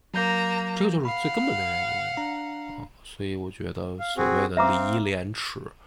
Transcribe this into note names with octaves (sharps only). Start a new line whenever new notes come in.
F#3 A#3 A#5 G6
F5 F#5 B5
D4 A#5
F5
C4 F#4 G#4
C4 E5 F5 A#5 D6